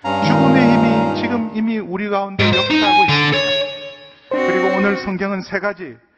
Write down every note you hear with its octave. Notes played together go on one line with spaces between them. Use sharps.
G2 C#4 F5 A#5
A#2 D#3 G#3 D#4
G#2
C5
D#4
G#5
D3
C#5
C4 D4 F#4 C5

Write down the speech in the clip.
죽음의 힘이 지금 이미 우리 가운데 역사하고 있습니다. 그리고 오늘 성경은 세 가지